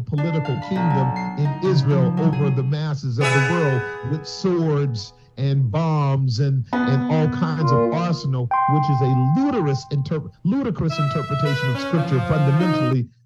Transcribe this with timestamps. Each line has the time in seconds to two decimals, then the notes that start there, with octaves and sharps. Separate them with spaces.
0.18 D4
0.45 F5
0.62 B5
0.75 B1
0.90 F#3
1.16 C7
1.45 D#4
1.65 C#3
1.90 F3
2.17 F#3
2.33 G#4
3.21 B3 G#4 E5
6.73 B3
7.59 A#2 F4
8.51 G5 C6
10.91 E5
11.45 B4
11.74 C#4
11.97 F3
12.59 D#4